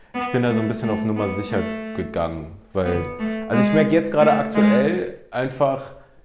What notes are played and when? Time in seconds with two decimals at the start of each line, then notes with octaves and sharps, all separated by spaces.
0.14 B3
0.49 A3
0.82 A3
1.16 B3
1.49 A3
2.85 B3
3.19 A3
3.52 G#3
4.20 A3
4.55 G#3